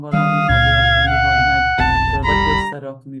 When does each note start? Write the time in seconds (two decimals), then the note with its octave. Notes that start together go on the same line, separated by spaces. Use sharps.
0.13 D#3 G3 F5 D#6
0.49 C#2 A#2 G#6
1.08 F#5
1.79 F1 B1 C4 A5
2.25 G3 A#5 B5